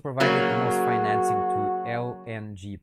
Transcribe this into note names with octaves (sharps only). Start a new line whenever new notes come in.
C#3 F#3 A#3 F#4